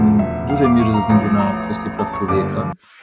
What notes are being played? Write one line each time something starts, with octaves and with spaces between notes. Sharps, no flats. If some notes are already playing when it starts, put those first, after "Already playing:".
Already playing: E1 D2 C#3 F3
E5
F5
D6
C#6
A#5
A1 A2 F3 A#5
A#5
A5
C#6
G1 G2 D3 G3 A#3 D6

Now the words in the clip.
w dużej mierze ze względu na kwestie praw człowieka,